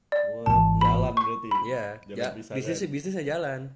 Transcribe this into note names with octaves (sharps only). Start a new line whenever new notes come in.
D5
G#1 G#2 E3 A5
B5
C#6
B5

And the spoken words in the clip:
Wah jalan berarti? Iya, ya, pisang bisnis bisnisnya jalan.